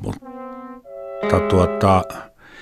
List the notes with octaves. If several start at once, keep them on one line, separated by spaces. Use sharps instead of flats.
B3 C4
G4 C#5 E5
G#3